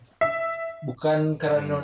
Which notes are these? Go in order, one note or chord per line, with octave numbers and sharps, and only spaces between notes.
E5